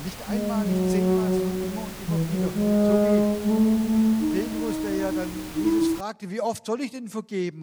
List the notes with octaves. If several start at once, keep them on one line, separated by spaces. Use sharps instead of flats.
G#3
F#3
E3
F#3
G#3
G#3
A3
A3
D#4
D#4
E4